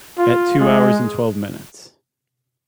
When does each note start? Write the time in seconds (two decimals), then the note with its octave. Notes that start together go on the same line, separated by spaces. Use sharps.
0.18 F4
0.60 G#3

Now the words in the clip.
at two hours and 12 minutes.